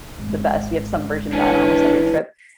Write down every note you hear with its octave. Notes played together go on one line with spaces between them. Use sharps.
G#1 G#2
E3 D4 C#5 G#5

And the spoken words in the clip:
the best. We have some version of that on almost every trip.